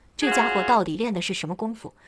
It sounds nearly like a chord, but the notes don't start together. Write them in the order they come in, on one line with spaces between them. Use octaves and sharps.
G#4 F#4 F4 C#4